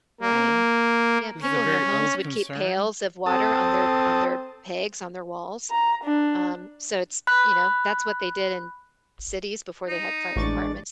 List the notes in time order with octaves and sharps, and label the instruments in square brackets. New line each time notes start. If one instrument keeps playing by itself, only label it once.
[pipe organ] A#3
C#4
[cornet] C4 [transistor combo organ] A4 A5 D#6
[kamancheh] A#5
D4
[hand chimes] B5 F#6
[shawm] D#4
[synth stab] A1 C#6 A6 [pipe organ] G#3 D4 D5